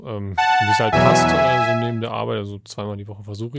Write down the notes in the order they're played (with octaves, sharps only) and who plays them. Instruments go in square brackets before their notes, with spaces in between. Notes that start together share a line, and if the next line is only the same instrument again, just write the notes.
[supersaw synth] F#5 A5
E2 B2 F#3 E5 G#5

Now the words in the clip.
Ähm, wie es halt passt, äh, so neben der Arbeit, also zweimal die Woche versuche